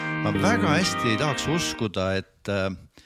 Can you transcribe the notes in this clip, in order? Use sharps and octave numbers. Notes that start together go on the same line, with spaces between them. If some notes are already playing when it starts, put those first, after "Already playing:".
Already playing: D#3 A#3 D#4 G4 C5
G2 F3 D#4 A#4 D#5
C4 D#4 G4 A#4 D#5
A#3 D#4 G4 C5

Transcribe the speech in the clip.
ma väga hästi ei tahaks uskuda, et äh,